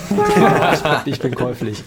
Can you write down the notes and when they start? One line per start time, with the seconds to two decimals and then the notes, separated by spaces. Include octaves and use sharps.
0.18 G#4
0.29 G#4
0.41 G4